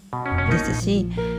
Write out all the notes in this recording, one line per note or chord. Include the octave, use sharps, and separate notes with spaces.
B2
C#4
C#4
D#4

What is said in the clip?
ですし、